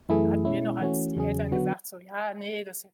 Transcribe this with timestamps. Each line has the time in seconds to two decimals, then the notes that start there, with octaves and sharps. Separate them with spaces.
0.09 F#2 E3 A3 E4 G#4
0.45 B2 G#3 C#4 E4
0.81 E3 A3 C#4 F#4
1.16 E2 C#3 F#3 C#4 G#4
1.52 D3 F#3 B3 F#4